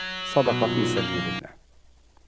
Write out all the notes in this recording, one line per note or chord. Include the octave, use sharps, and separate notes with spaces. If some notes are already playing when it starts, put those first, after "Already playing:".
Already playing: F#3
B2
A#2
G#2
A#2
F#2 A#3
F#2